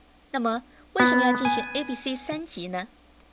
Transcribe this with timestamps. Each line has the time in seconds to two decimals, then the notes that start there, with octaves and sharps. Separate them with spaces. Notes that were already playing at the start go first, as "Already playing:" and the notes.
1.00 B3
1.45 G#5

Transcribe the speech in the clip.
那么，为什么要进行 A、B、C 三级呢？